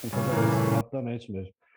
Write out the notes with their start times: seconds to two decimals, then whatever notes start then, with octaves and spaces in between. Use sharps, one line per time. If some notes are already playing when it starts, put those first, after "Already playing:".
0.13 G2 C#3 C#4
0.32 A#2 E3 A#3
0.52 C#3 A3 C#4